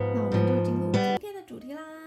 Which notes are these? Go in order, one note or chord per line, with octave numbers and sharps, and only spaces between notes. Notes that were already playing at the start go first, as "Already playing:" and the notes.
Already playing: G#2 F3 B3
G#2 F3
G3 B3